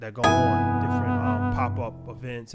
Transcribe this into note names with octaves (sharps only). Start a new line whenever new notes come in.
F1 G2 B3 E4 G#5 D#6